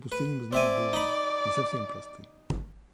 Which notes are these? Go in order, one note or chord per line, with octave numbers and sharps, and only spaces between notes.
B4
C4 D5 E5 G#5
D#4 B5